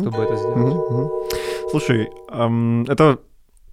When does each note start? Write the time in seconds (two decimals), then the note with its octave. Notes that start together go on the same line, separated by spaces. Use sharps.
0.12 F#4 A4 A#4 D#5 G5 B5